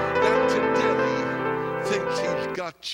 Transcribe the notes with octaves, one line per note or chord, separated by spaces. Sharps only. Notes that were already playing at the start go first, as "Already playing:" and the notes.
Already playing: E2 C3 E3 A3 C4 B4 D5
B4
A4
C5
B4
A4
B4
A4
C5
B4
G4
A4
G4
B4
D5
C5